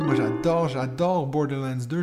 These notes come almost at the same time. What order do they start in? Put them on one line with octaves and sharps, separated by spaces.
D#4 E4 C#4 G4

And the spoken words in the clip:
Moi j'adore, j'adore Borderlands 2.